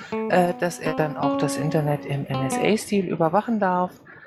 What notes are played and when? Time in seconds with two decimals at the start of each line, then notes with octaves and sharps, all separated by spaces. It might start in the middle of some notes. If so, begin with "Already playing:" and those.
0.12 A3
0.31 B3
0.86 C4
1.23 C#4
2.34 C4
2.52 B3